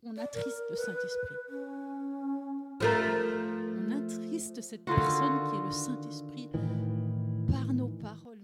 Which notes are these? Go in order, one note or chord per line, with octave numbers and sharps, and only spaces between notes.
D5
A#4
B4
C#4
F3 A3 A#4
D3 D#3 F4 F#4
A2 D#3 E3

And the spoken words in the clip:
on attriste le Saint-Esprit on attriste cette personne qui est le Saint-Esprit par nos paroles